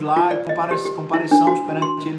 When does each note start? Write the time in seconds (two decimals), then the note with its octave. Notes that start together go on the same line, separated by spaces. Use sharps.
0.16 F4
0.31 D5
0.49 D#5
0.71 G4
0.85 G4
1.14 E4
1.31 D4
1.47 F#4
1.82 C6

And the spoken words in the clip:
lá e compareçamos perante ele,